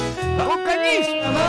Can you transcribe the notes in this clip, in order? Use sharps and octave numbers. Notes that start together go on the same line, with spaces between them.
F#4
E4
D#4
D#4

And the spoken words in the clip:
Con cañizo.